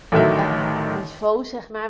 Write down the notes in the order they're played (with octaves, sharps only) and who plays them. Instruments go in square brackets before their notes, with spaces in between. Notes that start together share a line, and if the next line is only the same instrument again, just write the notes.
[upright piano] A1 A2 D3 D#3 F#3 E5